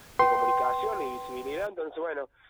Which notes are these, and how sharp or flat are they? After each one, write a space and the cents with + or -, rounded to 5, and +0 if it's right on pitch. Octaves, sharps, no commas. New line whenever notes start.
B4 +0 G5 -20 C6 +0